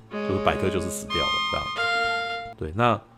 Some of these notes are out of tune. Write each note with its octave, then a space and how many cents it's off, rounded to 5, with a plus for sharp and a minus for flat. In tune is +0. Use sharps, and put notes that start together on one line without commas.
G#3 +0 C#5 +0
C6 +20 D#6 -20
A#4 -35 F5 +0